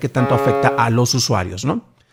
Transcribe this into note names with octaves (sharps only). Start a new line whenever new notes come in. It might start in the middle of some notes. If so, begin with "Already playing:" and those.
C#3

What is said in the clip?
qué tanto afecta a los usuarios, ¿no?